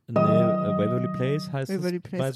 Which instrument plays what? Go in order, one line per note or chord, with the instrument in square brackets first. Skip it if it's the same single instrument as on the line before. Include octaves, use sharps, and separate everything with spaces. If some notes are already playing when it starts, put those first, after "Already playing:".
[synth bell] D#3 F#3 D#6 [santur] D#5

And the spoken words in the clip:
nee, äh, Waverly Place heißt Waverly es, Place.